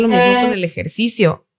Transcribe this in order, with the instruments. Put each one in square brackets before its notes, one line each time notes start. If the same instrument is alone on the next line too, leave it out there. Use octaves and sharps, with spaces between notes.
[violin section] B3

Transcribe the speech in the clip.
lo mismo con el ejercicio.